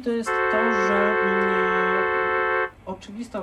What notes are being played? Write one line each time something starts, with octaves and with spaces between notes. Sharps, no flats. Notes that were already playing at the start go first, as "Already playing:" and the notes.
F#4 A4 C5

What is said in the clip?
to jest to, że oczywista